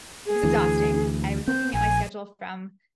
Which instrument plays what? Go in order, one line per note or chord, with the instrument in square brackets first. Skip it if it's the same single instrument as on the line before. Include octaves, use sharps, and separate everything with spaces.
[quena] G#4
[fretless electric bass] D2 E3
[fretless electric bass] C4 [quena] G6
[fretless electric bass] A#1 [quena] G#5